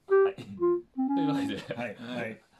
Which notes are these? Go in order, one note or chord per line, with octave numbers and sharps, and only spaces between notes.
G4
F4
C4
C#4